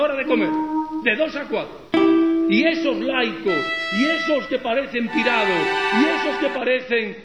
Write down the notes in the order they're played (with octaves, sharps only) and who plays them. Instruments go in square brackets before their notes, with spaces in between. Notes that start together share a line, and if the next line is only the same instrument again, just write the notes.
[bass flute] D#4
[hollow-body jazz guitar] E4 G4
[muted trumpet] E5
[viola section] G4 F#5 A5 B5